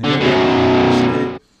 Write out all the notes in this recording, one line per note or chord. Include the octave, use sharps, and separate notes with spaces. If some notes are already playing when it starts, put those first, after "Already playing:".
D3
F#2 B2